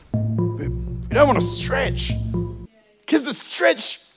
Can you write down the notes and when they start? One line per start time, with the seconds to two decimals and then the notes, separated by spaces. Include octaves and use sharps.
0.14 A2
0.39 F3
0.63 B1
0.88 B1
1.12 A2
1.37 F3
1.61 B1
1.86 B1
2.10 A2
2.34 F3